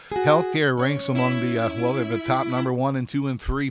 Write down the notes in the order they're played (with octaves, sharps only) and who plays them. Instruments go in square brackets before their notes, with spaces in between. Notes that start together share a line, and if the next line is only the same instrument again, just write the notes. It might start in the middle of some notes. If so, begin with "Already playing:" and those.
[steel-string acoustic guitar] F#4 G#4
C#4 C#5
[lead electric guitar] E4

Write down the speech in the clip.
healthcare ranks among the, uh, well, they're the top number one and two and three